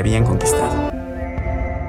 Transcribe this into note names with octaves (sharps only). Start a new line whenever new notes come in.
B2 F#3
A3
B3 A4
D4
B2 D4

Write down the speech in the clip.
habían conquistado.